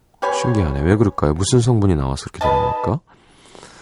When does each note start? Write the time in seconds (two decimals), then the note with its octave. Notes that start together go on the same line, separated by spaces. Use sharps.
0.22 G4 B4 C#5 G#5
2.41 G#4 B4 D#5 A5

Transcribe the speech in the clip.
신기하네. 왜 그럴까요? 무슨 성분이 나와서 그렇게 되는 걸까?